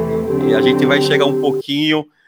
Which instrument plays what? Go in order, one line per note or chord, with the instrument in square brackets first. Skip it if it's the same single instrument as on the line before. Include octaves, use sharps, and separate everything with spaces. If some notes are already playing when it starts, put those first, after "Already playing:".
Already playing: [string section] E2 C3 E3 A3 [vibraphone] A4
[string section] D3 F#3 C4 [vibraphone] G4
[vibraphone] G4
G4
G4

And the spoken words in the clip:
E a gente vai chegar um pouquinho